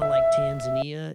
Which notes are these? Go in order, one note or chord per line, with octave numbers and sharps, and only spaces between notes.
E5